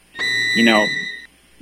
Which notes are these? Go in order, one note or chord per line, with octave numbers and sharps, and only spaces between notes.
A#6 B6